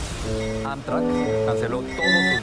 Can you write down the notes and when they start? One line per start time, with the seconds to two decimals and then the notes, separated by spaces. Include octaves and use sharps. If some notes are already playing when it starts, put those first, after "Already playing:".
0.22 A2
0.86 E2 B3 D4
1.23 A2
1.65 C2
2.00 F#3 C#4 A6 B6